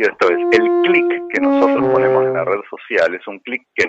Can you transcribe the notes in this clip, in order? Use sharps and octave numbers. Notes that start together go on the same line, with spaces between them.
F4
C#4
C3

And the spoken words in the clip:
Esto es, el clic que nosotros ponemos en la red social es un clic que